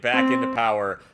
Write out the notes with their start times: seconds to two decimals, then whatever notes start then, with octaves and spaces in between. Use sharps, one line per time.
0.13 C4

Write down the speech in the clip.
back into power.